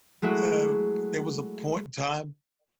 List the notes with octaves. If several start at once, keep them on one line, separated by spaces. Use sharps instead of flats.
F#3 G#3 A3 E4 F#4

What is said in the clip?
uh, there was a point in time